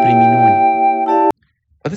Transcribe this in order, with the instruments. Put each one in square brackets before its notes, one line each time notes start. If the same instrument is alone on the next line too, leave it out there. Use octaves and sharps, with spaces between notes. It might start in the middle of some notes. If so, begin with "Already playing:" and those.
Already playing: [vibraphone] A#3 E4 G4 C#5 E5 [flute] G5
[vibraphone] E4 G4 D5 F5 [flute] A5